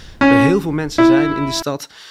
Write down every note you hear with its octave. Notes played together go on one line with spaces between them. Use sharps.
C#4
E4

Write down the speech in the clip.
er heel veel mensen zijn in die stad